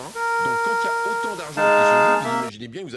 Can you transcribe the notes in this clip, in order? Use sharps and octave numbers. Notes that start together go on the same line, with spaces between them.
A#4
G#3 D#4 F5 A5
A#3 E5